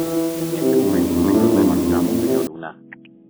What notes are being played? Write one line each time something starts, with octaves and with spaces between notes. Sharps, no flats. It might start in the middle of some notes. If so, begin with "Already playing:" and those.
Already playing: E3
E3
E3
C3
C3
G2
F2
E2
F2
G2
A2
A#2
G2
F2
E2
F2
F2
A2
A#2
C3